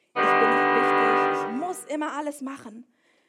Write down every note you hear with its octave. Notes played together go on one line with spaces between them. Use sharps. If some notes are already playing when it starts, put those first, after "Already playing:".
D3 D#3 G3 B3